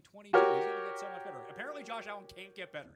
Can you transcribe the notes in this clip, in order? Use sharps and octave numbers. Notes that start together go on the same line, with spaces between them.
F#4 G4 A#4 C#5